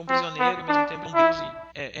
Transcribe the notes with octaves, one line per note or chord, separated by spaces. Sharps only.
C4
B3
D4
E4